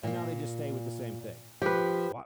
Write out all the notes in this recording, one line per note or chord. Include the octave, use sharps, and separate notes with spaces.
A#2 A#3
F3 G4 B4